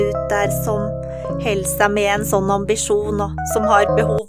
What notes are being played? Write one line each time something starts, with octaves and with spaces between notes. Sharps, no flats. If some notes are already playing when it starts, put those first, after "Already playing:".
Already playing: C2 C3 E3 C5 D#5
E5
C2 C3 E3
C5
C#2 C#3 E3 C#5
C#2 C#3 E3
D#2 D#3
F#5
E5
D#5
C#5
D#2 D#3 C5